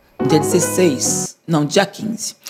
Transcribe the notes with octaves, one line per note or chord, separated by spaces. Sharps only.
G#2 D#3 G#3 B3 F#4
G#4
F#4
A#4
B4
D3 F#3 B3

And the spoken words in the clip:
Dia 16, não, dia 15.